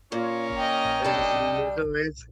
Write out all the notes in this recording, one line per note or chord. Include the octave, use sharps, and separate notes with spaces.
A#2 A#3 C#4 F4 C#5
D#5 G5 A#5
G3 D4 A4 D#5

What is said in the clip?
Eso sí, eso es.